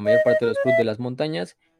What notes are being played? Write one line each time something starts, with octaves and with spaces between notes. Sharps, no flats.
D#5
D#5
A#4
C#5
E5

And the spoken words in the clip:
mayor parte de los cruz de las montañas.